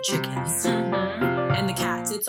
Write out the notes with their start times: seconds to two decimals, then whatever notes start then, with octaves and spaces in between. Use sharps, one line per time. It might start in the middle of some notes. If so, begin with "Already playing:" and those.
Already playing: C5
0.08 C3 G3
0.36 F2
0.64 C3 F3
0.92 F2 D5
1.21 C3 F3 F5
1.37 D5
1.50 C2 F5
1.78 A#2 F3